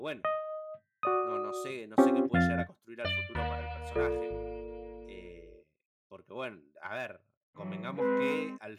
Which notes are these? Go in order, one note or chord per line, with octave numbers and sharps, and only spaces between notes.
D#5
F#4 D5 D#6
C4 C#4 F4 G4
F2 F5 A6
F#2 D5
D#2 A#3
B1 F4 A4 D5
G#1
E3 F#3
G#3 C4 B4